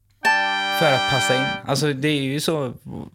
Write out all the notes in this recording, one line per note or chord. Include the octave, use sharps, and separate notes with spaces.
G3 D4 G5 A5